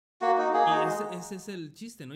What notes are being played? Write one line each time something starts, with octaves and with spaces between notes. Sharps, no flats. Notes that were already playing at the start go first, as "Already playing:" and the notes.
A#3 F#4
D#4 F#4
A#3 G#4
D#4 F#4
G#3